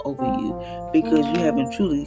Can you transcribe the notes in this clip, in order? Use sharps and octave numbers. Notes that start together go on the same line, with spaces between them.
C4
F3
A#3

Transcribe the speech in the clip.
over you because you haven't truly